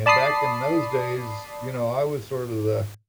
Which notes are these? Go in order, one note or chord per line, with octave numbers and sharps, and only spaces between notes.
D5 A5 B5 D#6 C7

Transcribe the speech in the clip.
And back in those days, you know, I was sort of the